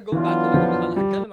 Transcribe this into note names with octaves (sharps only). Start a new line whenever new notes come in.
E3 F#3 B3 D4 F4
F3
G3